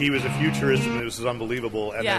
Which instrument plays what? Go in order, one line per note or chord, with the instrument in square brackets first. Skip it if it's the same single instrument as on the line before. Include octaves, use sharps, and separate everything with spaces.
[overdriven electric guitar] C#2
A#3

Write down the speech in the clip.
He was a futurist, and this is unbelievable, and Yeah.